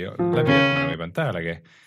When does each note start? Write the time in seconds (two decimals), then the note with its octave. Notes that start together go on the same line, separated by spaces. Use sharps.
0.19 F3
0.33 D#3
0.47 C#3 C#4